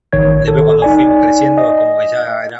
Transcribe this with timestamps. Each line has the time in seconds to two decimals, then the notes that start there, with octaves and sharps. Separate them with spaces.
0.13 A1 D#3 C#5 G#6
0.48 A4
0.82 D#4 D5 G#5
1.58 D#5